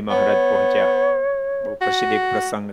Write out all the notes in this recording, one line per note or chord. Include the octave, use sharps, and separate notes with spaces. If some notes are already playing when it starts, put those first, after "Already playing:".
B3 C#5
F#4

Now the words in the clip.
મહારાજ પહોંચ્યા. બહુ પ્રસિદ્ધ એક પ્રસંગ